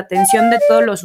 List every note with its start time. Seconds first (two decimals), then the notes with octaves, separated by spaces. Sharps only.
0.15 G5
0.29 G5
0.38 F5
0.60 D5